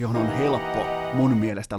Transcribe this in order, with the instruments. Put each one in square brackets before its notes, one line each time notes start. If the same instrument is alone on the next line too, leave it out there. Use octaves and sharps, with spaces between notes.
[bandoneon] E3 [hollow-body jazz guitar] A#3 D#4 [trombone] G4 [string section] D#5 F#5 A#5